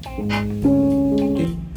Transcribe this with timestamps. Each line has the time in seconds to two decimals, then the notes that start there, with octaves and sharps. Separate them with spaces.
0.18 G#2
0.64 C#4
1.11 G#3